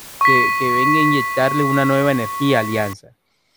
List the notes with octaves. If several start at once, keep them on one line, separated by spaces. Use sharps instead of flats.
C#6 B6